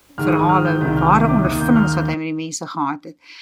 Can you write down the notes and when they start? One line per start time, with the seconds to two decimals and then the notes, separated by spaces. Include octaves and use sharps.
0.18 G#2 D#3 G#3 F6
0.28 D#6
0.39 D#6
0.49 F6
0.65 G6
0.81 C2 C3 D#3 G6
0.97 F6
1.13 D#6
1.28 D6
1.44 D#2 D#3 A#3 D#6
1.61 G6
1.76 F6
1.92 G6